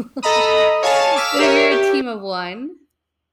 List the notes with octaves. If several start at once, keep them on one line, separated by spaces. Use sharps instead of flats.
A4 D#5 A#5 B5 D#6
C#5 F5 G#5 A5
D6 E6 F6 B6
G4 A#4 C#5 E5
G4